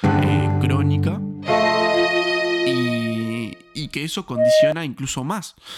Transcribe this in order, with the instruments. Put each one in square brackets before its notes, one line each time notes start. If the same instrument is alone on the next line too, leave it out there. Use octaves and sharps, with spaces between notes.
[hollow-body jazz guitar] G2 D3
[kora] F3 A3 [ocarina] F4 [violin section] D#5
[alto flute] D#5